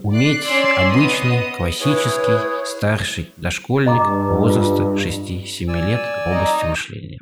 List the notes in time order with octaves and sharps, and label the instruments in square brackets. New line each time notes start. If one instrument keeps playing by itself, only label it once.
[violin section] D5 F#6 C7
C#4 D5 C6 E6 G#6 C7
B3 D#5 D#6
[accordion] E4 G#4 C#5 [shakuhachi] B4
[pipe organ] G2 [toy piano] D#5 A#5 D6
[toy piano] F4
[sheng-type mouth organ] D5 G#5 E6
[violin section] D#4 D#5 A#5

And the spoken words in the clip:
уметь обычный, классический, старший дошкольник возраста 6-7 лет в области мышления?